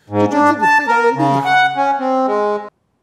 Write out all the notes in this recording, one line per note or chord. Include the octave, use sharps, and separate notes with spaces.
G#2
D4
A5
A#4
C#3
F#5
C#4
C4
G#3